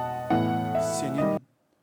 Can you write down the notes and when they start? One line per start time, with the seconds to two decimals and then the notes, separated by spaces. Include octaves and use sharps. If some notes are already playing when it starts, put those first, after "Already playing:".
Already playing: B2 D#5 F#5 A5
0.30 A2 E3 B3 F#5
0.75 E5
1.18 D#3 G3 D#5